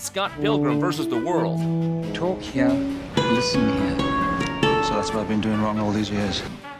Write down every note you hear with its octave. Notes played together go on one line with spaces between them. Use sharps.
D3
E4
E3
G#2
C#4
B4
C#4
C#5
A#4
A4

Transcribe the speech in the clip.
Scott Pilgrim vs. the World. Talk here, listen here. So that's what I've been doing wrong all these years.